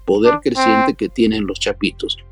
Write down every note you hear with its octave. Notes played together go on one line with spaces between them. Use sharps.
D4
C4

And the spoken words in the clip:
poder creciente que tienen los chapitos.